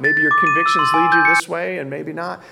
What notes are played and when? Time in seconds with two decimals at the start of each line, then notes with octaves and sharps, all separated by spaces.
0.04 A6
0.17 A6
0.31 D6
0.47 D#7
0.66 E6
0.79 C6
0.94 G#5
1.12 G6
1.25 C#7